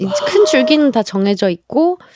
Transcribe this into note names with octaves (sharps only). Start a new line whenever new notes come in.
D5
D5
F#4
D#5